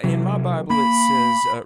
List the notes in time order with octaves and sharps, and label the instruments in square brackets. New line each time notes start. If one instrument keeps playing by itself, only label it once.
[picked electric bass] C3 F#3
[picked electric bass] A#3 [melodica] B5